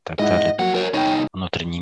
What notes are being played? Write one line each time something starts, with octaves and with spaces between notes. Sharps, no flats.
G#2 E4 D#5 F#5
F3 F#3 A#3 F#4 F#5
A#4 C#5
C2 D#4 C#5 G5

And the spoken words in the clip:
так далее. Внутренний